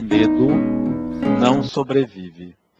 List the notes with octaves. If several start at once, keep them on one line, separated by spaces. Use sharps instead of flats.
E2 D#4
B2 G#3 C#4
E2
B2 G#3 C#4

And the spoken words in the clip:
medo não sobrevive.